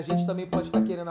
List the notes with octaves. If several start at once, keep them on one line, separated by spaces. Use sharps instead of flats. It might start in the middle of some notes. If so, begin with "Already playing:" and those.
F3
E2
A2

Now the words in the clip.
gente também pode estar querendo